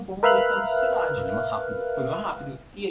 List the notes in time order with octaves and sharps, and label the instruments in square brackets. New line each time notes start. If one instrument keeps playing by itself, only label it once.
[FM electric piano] A#4 B4 E5 F5 F6 F#6